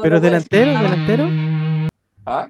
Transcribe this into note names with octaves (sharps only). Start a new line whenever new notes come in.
D#3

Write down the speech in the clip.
¿Pero delantero? ¿Delantero? ¿Ah?